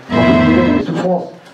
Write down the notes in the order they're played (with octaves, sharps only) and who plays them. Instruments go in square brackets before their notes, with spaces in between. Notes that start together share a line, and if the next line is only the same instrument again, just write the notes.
[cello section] F2 A2 D#3 B3 C5 E5